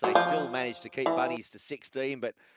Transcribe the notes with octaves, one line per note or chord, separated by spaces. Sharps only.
F#3
F3
E3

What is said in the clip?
They still managed to keep bunnies to 16, but